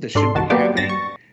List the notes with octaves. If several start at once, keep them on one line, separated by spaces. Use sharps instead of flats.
G#2 D4 A4 C6
C2 D#3 F#4 A5
F#3 A#3 B3 F#4 G4 D5
G1 A6 A#6
C#6